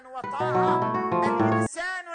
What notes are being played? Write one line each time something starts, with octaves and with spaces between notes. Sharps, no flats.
B4
B2
F#3
E4
A3
F#4
F3
A#3
A2
C#5